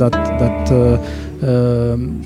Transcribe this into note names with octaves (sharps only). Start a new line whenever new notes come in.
D#2 A2 G#3 D4 E4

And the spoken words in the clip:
that that uh, um,